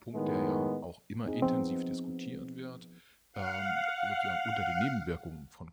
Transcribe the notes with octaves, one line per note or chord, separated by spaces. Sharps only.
A2 D#3 G#3 B3
C4 D#4 G#4
F3 B3 C4
F5 F#5